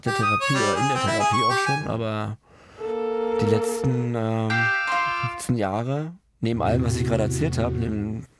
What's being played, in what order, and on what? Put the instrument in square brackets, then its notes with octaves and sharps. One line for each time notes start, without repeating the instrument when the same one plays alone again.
[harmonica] G4
D#6
C#5
G3
G#4
C4
E4
G#4
C#6
G4
G#5
[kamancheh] A#3 A4
[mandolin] G4 [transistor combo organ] F5 D6 E6 [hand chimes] G6 C7
[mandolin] F4 C6
[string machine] E2 A2 C3 F#4